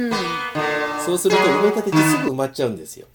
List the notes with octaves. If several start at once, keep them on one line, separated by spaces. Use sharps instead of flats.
A#3 B3
A#2 D3
F#3 G#3 G#4
D3 B3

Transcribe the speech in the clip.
うん。そうすると埋め立て地すぐ埋まっちゃうんですよ。